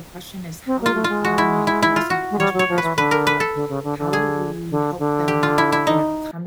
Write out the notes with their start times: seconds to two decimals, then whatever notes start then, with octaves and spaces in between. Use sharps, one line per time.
0.67 C4
0.81 A#3 F4
0.95 A3
1.04 G#3 F4
1.25 F#4
1.38 E4
1.67 E4
1.82 E4
1.96 F4
2.10 F#4
2.31 G#3
2.39 G3 C#5
2.54 F#3
2.59 C#5
2.69 F3
2.78 B4
2.83 E3
2.97 D3 B4
3.11 A#4
3.27 B4
3.40 A4
3.55 D3
3.69 C#3
3.84 D3
3.99 D3
4.13 G#4
4.71 D3
4.99 D3
5.28 G4
5.43 F4
5.58 E4
5.72 E4
5.87 D#4